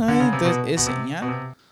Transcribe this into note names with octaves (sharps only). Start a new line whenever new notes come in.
D3
C#3
C3
B2
B2
C3
B2
C3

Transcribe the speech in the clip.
entonces es señal